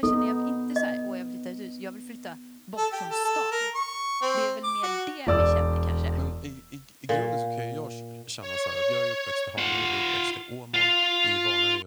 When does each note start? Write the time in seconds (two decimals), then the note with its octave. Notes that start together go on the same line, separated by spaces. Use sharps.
0.03 B3 D#4 A4
0.76 D#5
2.77 A4
2.93 G4
3.11 A4
3.24 A4
3.52 A#4
3.75 C#6
4.22 C4
4.64 D6
4.83 F#4
5.27 E1 D5 E6
7.09 A#2
8.41 C#5
9.58 F4 F#5
10.74 F4 F5